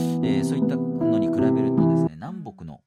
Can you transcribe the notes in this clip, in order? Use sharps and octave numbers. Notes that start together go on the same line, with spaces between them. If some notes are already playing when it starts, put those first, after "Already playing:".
Already playing: E3 B3
C3
B3
E4
C3
E3